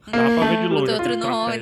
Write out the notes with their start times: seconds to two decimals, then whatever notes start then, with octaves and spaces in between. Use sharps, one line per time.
0.13 A#3
0.42 A3
0.71 G3
0.99 F4